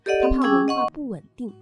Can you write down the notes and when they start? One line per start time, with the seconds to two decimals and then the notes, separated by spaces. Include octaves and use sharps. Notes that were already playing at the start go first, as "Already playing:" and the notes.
0.06 G4 A4 D5 D#5 F#5
0.23 C4
0.42 C#4 G#4 G5 G#5 D6 E6
0.68 D#5 F#5 C#6